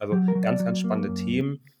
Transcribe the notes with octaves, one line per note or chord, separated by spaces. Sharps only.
F#3 G4
A#4
F#3
D5
F#3
A#3
F#2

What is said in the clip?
Also ganz, ganz spannende Themen.